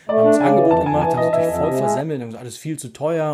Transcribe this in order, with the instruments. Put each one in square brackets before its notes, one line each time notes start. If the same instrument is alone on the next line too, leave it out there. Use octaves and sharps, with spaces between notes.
[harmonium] A3 [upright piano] D5
[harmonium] D4
[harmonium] C#3 [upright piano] G#5
[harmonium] E3
[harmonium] F2 [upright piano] A5
[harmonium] F2 [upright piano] G#5
[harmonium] E3 [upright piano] G#5
[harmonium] E3 [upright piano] D#5
[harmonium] E3 [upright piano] E5
[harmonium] F2
[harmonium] C3 [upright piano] D#5
[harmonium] G#3